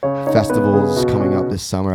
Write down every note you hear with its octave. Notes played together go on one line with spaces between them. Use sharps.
C#3 C#5
D#4 C#5
B3 B4
C#3 G#4
B2 F#4
C#4 F#4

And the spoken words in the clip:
festivals coming up this summer.